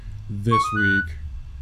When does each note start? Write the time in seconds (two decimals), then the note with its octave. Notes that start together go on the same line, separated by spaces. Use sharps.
0.52 C#6
0.64 D#6
0.76 F#6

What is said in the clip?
this week,